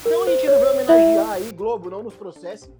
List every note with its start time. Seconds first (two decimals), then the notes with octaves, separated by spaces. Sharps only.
0.05 A#4
0.27 C5
0.48 C#5
0.89 E4 E5